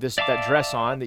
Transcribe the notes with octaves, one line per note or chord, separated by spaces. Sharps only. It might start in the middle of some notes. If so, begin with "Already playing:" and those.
D5 E5 F5 A5 D6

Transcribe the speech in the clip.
this that dress on that